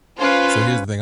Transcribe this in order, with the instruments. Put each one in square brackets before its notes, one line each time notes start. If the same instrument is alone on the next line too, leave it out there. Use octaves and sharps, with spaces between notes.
[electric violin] C#4 B4 [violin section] F4 C5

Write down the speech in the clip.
So here's the thing.